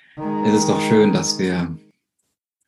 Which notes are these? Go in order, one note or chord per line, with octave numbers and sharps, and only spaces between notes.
D#3 G#3